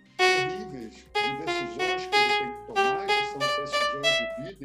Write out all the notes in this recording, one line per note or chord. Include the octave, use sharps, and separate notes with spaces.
F#4
G#4
F4
F#4
G#4
G4
G#4
D5
D5
E5